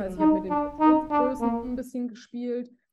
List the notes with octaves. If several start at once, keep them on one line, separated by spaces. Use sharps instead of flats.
D#4
D4
D#4
D4
A#3